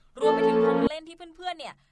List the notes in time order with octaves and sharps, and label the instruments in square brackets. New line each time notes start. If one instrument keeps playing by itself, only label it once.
[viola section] F3 A#3 C#4 A4